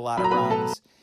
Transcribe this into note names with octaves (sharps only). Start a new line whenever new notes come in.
F#3 B5
A#5
B2 B4 B5
F#3 A4 A5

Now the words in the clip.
lot of runs,